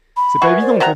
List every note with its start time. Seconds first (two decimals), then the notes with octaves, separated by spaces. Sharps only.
0.16 B5
0.42 F#4 G#4 A#4 B4 E5
0.61 A#4 C5 D5
0.80 C3 F#4 A#5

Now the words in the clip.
C'est pas évident, tu vois.